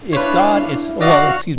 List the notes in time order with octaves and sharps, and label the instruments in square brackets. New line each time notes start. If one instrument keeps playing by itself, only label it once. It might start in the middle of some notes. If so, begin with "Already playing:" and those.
[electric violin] D4 F5 [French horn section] E4 [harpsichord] B4 C#5
[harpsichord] D4 D#5 A5 [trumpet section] F#4 [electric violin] F5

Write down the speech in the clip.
if God is, well, excuse